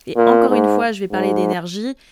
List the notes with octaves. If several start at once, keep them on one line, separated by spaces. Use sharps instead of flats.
A#2
G#2
G#2